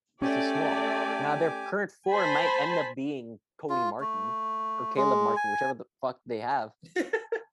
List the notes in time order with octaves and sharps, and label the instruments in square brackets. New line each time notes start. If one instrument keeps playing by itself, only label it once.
[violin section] A3 D5 [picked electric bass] C#4 [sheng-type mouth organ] G4 G#5 D6
[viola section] C5 G#5 A5 B5
[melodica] F4
A3
G#3
G#5